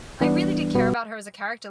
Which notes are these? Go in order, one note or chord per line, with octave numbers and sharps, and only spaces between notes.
E3 G3 B3 D4
B2 G3 B3 F#4